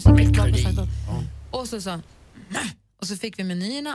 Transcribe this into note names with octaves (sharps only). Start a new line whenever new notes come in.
C#2 G#2 C#4 D4